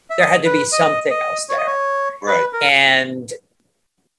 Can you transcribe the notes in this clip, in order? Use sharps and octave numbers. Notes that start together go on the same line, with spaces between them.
E5
D#5
B4
D#5
D#5
C#5
D#5
C#5
B4
A#4